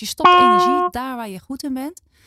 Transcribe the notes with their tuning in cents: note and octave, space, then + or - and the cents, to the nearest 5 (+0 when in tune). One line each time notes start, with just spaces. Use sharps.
F4 +45